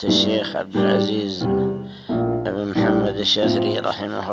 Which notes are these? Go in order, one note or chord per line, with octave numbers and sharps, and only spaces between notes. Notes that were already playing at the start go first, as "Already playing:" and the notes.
G2 E3 A3
A2 G3 D4
E2 C3 G3
A#1 A#2 A3 E4
A#1 A2 E3 G3 D4
A2 F3 C4 E4